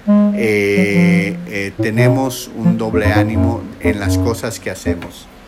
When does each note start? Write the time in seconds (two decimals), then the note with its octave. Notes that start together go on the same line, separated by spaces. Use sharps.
0.08 G#3
0.77 F#3
0.93 F3
1.79 A2
1.97 B2
2.65 F3
2.93 F2
3.04 F#2
3.16 G#2
3.33 F#2
3.85 F2
4.01 F#2
4.86 F2